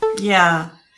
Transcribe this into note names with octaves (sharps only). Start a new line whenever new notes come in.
A4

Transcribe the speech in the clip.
Yeah.